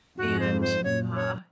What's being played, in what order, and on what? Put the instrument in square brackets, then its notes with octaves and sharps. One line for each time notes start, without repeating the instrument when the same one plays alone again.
[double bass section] F2 G#2 [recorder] F#4
[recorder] C5
C5
[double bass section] F#2 A#2 [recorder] C#5
[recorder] C#5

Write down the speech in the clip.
and uh,